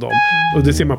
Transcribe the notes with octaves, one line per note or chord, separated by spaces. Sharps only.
G#5
D#2